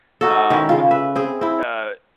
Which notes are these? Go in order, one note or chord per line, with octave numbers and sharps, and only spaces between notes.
D#4 F#4 A4
D#3 C#4 E4
C#3 F4
B4 E5
C4 G#4
C4 E4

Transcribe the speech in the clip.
um, uh,